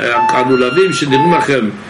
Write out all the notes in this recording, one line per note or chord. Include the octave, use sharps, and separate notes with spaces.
A5
F6
A4